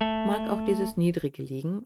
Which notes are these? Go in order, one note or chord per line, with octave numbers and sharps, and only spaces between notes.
A3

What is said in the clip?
mag auch dieses niedrige Liegen.